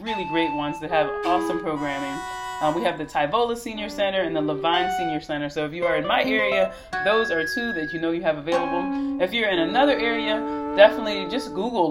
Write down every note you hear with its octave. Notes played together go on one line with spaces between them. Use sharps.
A5
G#4
E4
F#4 B5
G3 D4
G4
F#5
C5
D5
C4
C5
E5
F#4 G#6
C4 C#4 C#5 G5 G#5
D4 A4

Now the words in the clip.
really great ones that have awesome programming. Um, we have the Tyvola Senior Center and the Levine Senior Center. So if you are in my area, those are two that you know you have available. If you're in another area, definitely just Google